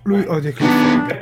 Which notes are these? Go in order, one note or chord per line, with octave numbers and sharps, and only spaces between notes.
D#3 B3 D4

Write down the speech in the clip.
lui odia Cliffhanger,